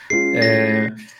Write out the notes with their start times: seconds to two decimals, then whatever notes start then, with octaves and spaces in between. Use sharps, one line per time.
0.10 G#3 C#4 F4 C7
0.42 A#6